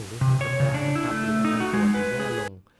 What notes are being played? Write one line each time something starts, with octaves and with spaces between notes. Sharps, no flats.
C3
C#5
C#3
D4
E4
A3
D#4
F#4
G#3
B4
G#4